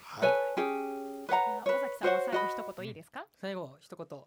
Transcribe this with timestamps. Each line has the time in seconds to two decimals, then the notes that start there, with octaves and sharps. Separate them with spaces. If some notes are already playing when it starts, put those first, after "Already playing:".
0.22 A4 B4 C#5 G#5
0.57 C#4 G4 G#4 G5
1.29 B4 C#5 F#5 A#5
1.66 B4 C#5
2.03 F#4 C5 C#5 F#5
2.32 F#4 D#5 B5